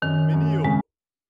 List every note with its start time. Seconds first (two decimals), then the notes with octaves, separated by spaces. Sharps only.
0.02 F#2 D#3
0.34 F#2
0.64 C#3 G#3